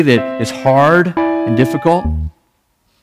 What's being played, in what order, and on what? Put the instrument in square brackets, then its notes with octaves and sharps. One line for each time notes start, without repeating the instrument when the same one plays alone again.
[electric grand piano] C4 E5
[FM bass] E4 [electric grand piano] D5 G#5
[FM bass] D#2